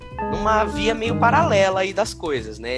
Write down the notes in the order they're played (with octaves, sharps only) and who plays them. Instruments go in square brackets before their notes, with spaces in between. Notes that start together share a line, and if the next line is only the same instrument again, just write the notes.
[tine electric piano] G#3 A5 [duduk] G#4
[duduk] D4
[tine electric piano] G2 D#3 [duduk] G#3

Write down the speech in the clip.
numa via meio paralela aí das coisas, né?